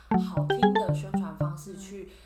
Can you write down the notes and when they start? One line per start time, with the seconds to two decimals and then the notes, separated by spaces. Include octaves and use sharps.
0.11 F#3 A3
0.37 D3
0.50 G4 G5
0.63 G3 G#4 G#5
0.75 A4 A5
0.89 D3
1.14 G3
1.41 D3